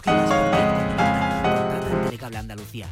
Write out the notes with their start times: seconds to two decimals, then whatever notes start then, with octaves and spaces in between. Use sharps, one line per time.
0.07 F2 D#3 G#3 D#5 F#5
0.30 C#5 F5
0.53 F2 C#3 G#3 D#5 F#5
0.98 F2 C#3 G#3 F5 G#5
1.21 F5 G#5
1.44 C3 F3 G#3 D#5 F#5
1.91 C3 F3 G#3